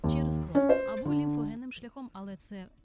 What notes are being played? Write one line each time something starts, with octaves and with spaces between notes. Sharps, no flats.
D#2
C#4
C5
D3